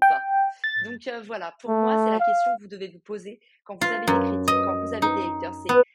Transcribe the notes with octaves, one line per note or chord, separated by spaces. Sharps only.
G5
A6
A3
F5
F4
F#2
D#5
D#4
B3